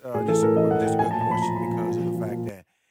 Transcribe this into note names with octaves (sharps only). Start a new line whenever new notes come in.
A2 G#4
E3 A4
A2 A#4
E3 D#5
A2 F#5
A2 G5
F3 G#5
A#2 A5
A5
F3 B5
F3 A#5
A#2 B5
F3
A#2
F3
F3
A#2